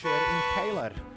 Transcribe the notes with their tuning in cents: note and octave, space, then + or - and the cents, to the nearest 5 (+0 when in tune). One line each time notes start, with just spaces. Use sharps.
B4 +0 A5 +0 C#6 +0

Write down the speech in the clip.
Šie ir Inhaler